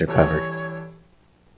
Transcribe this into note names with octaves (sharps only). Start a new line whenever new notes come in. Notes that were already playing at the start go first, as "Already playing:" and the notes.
G2 E3 A4 C#5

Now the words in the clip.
are covered.